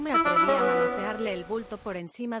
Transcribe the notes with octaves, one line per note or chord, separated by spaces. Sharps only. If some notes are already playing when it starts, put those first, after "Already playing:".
E4
D4
E4
C#4
B3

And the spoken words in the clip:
me atreví a manosearle el bulto por encima